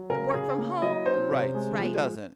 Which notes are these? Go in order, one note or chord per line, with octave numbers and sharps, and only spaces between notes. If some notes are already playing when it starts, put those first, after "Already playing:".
Already playing: F#3
C#3 A#4
C#3 G#4
A#3
F#3 D#5
C#4 C5
C3
G#3
F3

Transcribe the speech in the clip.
work from home. right. Right. Who doesn't?